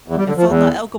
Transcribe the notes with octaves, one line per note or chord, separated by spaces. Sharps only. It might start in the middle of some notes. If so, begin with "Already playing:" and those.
E2
G3
D3
F3
E2